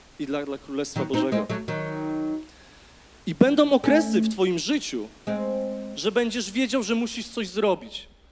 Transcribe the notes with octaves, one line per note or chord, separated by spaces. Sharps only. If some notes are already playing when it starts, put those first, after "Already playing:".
D#3 F#3
C4 D#4
G#3 C4
F#3 A3
D#3 F#3
A3 C#4
G#3 C4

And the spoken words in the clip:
i dla, dla Królestwa Bożego. I będą okresy w Twoim życiu, że będziesz wiedział, że musisz coś zrobić.